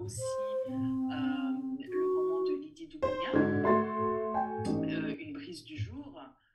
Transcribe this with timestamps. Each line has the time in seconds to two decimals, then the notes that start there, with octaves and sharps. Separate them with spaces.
0.19 C5
0.68 C4
1.88 F#4
3.02 C5
3.33 G#2 D3 F#4 G#6
3.63 A3 F#4 E5 C6 A6
4.34 G5 G#5
4.65 A1 D#4